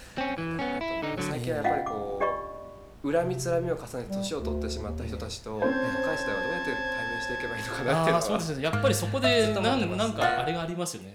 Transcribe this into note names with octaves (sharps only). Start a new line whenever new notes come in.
C4 C#4
E3
B3 C#4
E4
D3 D#4
D3 F#3
C#4 F4 D#5 F5 F#5
D6
D4 G4 D5 D#5 B5 C#6
C3
G3
D2
D#2
C4 C#4 C5 A5 G#6
G#2 A#3
E5
F4 F#5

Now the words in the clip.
なんだろうなと思う。最近はやっぱりこう恨みつらみを重ねて年を取ってしまった人たちと、ええ。若い世代はどうやって対面していけばいいのかなっていうのはああそうですね。やっぱりそこずでなんっと思ってますね。なんかあれがありますよね。